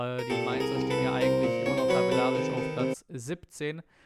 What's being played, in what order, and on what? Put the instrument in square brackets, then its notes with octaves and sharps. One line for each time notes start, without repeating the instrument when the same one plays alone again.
[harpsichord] A#4
A#2 G4 A4
C2
G#4 A#4
C2
A4 B4
C2
C2 A#4 C5
A#2
C2 C#5
C5
F#3 B4 C#5
C3 A4 B4
D#3
D#3
C3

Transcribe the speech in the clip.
die Mainzer stehen ja eigentlich immer noch tabellarisch auf Platz 17.